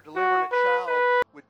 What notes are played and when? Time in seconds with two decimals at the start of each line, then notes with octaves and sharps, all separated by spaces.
0.16 F#4
0.52 B4
0.87 B4